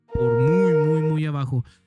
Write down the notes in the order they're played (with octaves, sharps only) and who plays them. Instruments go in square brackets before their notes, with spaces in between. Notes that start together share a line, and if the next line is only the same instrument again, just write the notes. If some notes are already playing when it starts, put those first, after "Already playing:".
[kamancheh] A#4